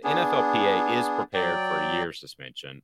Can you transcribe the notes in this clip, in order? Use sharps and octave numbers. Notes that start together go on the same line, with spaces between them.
B3 D4 G#4
F#3 D5 G5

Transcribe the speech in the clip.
NFLPA is prepared for a year suspension,